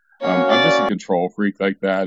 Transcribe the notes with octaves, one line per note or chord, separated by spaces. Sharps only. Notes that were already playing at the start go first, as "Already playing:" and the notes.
A#3 C#4 F#4 C#5
D5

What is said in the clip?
um, I'm just a control freak like that.